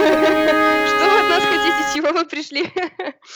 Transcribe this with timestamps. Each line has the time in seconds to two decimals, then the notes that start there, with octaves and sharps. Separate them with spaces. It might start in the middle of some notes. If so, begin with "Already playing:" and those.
Already playing: D#4
0.08 G#4
0.67 C#4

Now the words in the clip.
что вы от нас хотите, чего вы пришли?